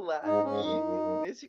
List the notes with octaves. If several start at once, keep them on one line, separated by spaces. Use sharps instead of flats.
G#2 D#4
G#2 C#4
F#2 D#4
F#2
F#2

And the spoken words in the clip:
lá vive nesse